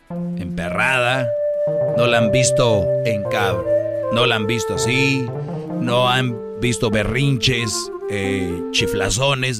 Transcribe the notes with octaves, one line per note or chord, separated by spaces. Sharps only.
F3
D#5
D5
D#3
C3
D#3
D3
A#2
C3
C3
A#2 C5
A#4
A2 C5
D5
D#5
D5
C5
A#4
A4
C3
A#2
C3
D3
F3
D#3
D#4
F3
G3 F4
F4
G4
A4
A3
G4
F4
F4
G4
F4
G4
C4
A4
A#4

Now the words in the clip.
emperrada, no la han visto en cabro, no la han visto así, no han visto berrinches, eh, chiflazones,